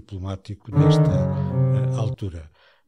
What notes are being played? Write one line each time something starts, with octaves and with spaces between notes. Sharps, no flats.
D3 D#3
F#2 C#3
C3